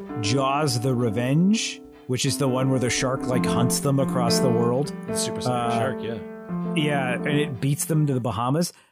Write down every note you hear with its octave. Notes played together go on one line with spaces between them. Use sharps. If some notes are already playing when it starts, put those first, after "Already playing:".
Already playing: G3
D3
D3
D3
D3
C3
D3
D3
C3
D3
G3
D3
C3
D3
C3
F3
A3
G3
G3
F3
D3
F3
A3
G3
G3
G3
A3
G3
A3
G3
G3
F3
A3
F3
F3
D3
G3
A3
G3
G3